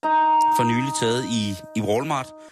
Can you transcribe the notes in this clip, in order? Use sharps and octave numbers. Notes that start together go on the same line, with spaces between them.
D#4 A#5